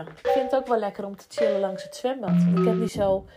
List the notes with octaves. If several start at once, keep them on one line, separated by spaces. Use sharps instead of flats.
B4 C#5 G5
C#5 D5
F3
F#4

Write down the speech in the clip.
Ik vind het ook wel lekker om te chillen langs het zwembad. Want ik heb niet zo...